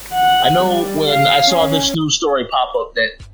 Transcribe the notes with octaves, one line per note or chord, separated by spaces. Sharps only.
F#5
G3
F5
C#4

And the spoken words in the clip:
I know when I saw this news story pop up that